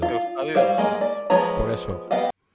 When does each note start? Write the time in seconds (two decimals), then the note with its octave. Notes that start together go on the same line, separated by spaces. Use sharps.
0.02 F4
0.55 G3 C5 C#5 F5
0.78 G#3 A#3 D#5
1.01 D5
1.30 F3 G#3 B3 C#5 A#5
2.11 B3 G4 D#5 F5 F#5